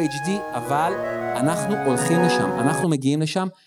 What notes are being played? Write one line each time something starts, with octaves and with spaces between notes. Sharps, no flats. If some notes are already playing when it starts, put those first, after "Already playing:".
Already playing: G#5
D#3
A#2
B4
A#2 C#5
D#5
A#2 E5
F#5
G#3
C#3 G#5
F#5
B3 G#5
A#5
F#3 G#5
C#3
B2